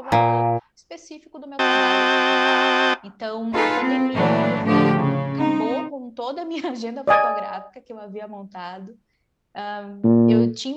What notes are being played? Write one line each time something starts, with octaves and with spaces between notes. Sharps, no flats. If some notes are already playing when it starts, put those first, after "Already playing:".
A#2
C4 F#4 D#5 G5 A5
D#4 F4 G#4 A4 B4
C4
A#2 E3 F#3 A3 D4
A2 D3 F3 G4
C#3
C4 D#4
D5 D#5 G#5
A#2